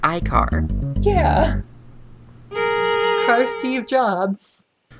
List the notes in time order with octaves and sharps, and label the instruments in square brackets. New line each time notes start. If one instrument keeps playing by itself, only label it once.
[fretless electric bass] G#1
A#1
D#2
G1
C#3
G1
D2
G1
[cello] G#4 A#4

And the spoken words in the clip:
iCar, Yeah. Car Steve Jobs.